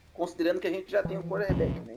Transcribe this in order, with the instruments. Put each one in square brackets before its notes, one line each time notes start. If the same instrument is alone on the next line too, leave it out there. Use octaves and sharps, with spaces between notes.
[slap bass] E3 F3
[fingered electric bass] A#1 C3 F3 [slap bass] D#2 G#3 C#4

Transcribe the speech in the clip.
Considerando que a gente já tem o quarterback, né?